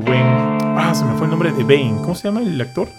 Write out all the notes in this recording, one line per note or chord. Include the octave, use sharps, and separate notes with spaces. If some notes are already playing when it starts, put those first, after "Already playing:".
D3 A3 A#4 C5